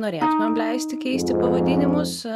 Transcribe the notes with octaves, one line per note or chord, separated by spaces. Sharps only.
D#4
F2 G#2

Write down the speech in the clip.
norėtumėm leisti keisti pavadinimus,